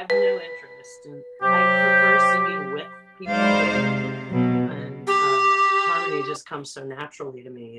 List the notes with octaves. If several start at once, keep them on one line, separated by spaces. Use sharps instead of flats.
B4
C3 F#3 G4
F#3 G#3 D#4 C5 D5 F5
C3
B2 F#3
G4